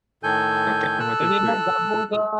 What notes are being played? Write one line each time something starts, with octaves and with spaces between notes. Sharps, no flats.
A2 D#3 A4 G#5 G6
A4 E6 F#6